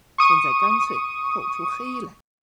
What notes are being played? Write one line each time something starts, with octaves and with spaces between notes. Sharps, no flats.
C#6 D#6 D#7